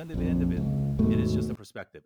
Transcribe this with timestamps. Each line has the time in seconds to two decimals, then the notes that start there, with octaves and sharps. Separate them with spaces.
0.14 A#1 F2
0.57 C#2
0.99 D#2 G#2 B2 A3